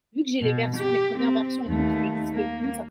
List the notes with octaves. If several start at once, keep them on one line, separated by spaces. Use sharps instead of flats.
B2
G4
C4
D#2 A3
A#3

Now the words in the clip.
vu que j'ai les versions, les premières versions et tout qui n'existent plus, ça me